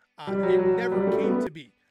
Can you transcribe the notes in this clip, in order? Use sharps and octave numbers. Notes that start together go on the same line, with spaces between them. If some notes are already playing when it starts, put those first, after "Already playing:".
G3
F#3
F#3
G3
A3
B3